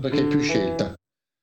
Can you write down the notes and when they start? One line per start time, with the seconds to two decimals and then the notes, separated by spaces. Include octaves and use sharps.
0.12 D3
0.49 E3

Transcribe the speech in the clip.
perché hai più scelta.